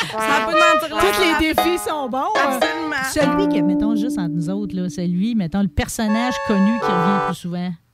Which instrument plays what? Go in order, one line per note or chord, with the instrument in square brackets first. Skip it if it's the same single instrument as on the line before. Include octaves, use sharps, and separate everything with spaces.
[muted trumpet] A3
D#5
G#3
[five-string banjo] G#3 G#4 F#5
F4 C#5 G#5
D#4 G#4 A#4 G5
[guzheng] F3 D4
[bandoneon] C#5 A5
D3 G4 A4 B4